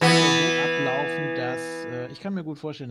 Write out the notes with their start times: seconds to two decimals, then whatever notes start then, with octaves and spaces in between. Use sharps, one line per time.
0.01 E3 B3